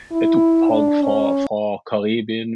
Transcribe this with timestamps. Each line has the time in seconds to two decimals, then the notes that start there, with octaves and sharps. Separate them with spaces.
0.12 E4
0.71 D4
1.02 C#4